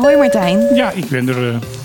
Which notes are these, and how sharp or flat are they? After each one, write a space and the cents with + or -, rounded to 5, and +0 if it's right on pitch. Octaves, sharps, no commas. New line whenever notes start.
C#5 +45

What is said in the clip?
Hoi Martijn. Ja, ik ben er, eh,